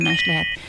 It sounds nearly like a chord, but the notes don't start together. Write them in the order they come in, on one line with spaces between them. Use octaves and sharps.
D#7 G7 A#6 F#7 B6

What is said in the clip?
más lehet